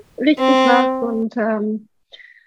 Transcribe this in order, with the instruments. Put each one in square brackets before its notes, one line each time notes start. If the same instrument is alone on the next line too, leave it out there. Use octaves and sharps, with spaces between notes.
[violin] C4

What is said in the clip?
richtig was und ähm,